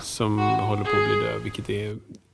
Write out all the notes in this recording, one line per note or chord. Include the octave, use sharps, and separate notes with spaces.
F#4
G#4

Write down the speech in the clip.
Som håller på att bli döv, vilket är